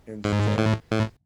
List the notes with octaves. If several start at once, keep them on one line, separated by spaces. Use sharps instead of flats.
G#2
A2
A2